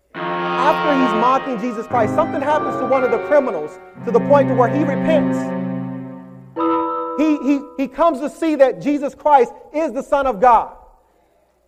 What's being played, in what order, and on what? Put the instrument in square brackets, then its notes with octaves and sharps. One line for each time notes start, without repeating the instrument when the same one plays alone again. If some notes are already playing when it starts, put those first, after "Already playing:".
[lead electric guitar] F2 [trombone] D#3 [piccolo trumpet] D#5
[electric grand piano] G#2 C3 B6 [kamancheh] G5
[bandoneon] F#2 A2 C#3 [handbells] D6
[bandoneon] F#3 [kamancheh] F#4 G4 [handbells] F6 D7 [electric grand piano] C7
[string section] C3 F#3
[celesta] E4 B4 D5 B5 D#6 E6